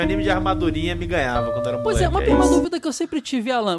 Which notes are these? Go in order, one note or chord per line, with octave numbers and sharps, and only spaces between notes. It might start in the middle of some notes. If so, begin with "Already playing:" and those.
D1 F#2 D#4
A2 D5
C2 C3
C#4 D4 B4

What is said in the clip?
Anime de armadurinha me ganhava quando era Pois moleque. é, uma, uma isso. dúvida que eu sempre tive, Alan.